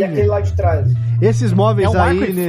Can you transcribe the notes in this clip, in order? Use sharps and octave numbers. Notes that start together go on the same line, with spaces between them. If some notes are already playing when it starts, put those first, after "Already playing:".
F#2
F#2
E2
F#2
F#2
B2
A#2
F#2
E2